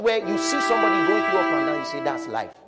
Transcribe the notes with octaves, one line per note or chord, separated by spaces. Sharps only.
E4 G4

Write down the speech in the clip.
where you see somebody going through up and down, you say, That's life.